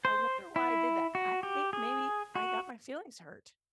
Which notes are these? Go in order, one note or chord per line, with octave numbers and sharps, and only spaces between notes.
C5
E4
F#4
G4
G#4
F#4